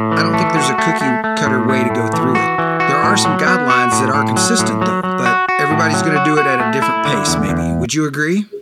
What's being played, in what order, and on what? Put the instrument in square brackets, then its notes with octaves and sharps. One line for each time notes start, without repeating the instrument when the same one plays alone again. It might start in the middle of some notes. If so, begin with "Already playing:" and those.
Already playing: [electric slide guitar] A2
E3
A3
F#4
A3
A3
A3
A2
A3
A2
E3
F#4
E3
F#4
A2
F#3
B3
F#4
A2
A2
F#3
A2
F#3
F#3
F#4
F#4
A2
F#3
F#4
F#4
A3
E4
D3
E2
E2